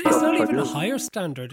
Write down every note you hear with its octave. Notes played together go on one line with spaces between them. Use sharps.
B3 D#4 E4 C#5